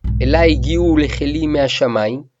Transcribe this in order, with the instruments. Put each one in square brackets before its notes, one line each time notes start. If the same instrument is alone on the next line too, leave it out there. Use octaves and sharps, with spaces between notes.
[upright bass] B1 G#2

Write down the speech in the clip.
אלא הגיעו לכלים מהשמיים,